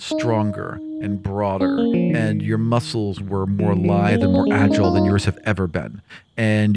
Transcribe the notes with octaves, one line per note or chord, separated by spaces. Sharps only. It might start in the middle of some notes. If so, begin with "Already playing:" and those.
D#4
C#4
A#3
F3
D#3
F3
F3
A#3
C#4
C#4
G#3
C#4
D#4
F4
D#4